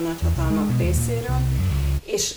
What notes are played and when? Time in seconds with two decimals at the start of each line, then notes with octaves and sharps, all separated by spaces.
0.22 E2
0.36 C2
0.50 G#3
0.69 B2
0.83 D#2
0.97 A#2
1.29 C2
1.58 F#2
1.70 C#2